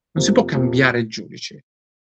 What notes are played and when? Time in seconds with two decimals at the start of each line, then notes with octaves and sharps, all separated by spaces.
0.16 F2 C3 F3 A#3
0.54 F2 C3 F3 A#3